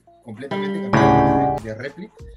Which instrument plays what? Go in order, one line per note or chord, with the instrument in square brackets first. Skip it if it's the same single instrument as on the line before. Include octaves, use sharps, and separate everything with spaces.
[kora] G3
[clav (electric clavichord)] D2 A2 [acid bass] C#3 [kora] G#3 G4 [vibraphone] D5 F#5